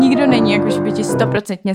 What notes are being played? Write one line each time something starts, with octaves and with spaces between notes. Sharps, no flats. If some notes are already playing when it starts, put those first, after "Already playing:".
Already playing: C2 A#2 F3 F5
D#5
G#1 G2 D3 F3 D5
C5
C2 C3 D#3 B4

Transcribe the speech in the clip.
Nikdo není jako, že by ti stoprocentně